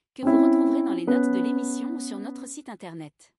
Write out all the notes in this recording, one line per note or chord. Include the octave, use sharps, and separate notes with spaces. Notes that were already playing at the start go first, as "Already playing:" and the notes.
C4 C#4 E4
B3 C#4 B4